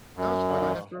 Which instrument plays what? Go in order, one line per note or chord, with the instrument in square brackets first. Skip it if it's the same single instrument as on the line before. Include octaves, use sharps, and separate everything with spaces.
[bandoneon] F#2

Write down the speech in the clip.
gosh, Glenn, oh. I have to oh.